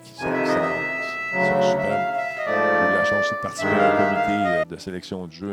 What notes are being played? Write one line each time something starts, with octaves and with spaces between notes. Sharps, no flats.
F2 C3 D#3 G#5
E5
D#5
E5
D2 C#3 F#3
E5
F5
E5
D#5
G#2 F3 A3 D5
G2 D#3 G#3 E5
F5
E5
F5
D#5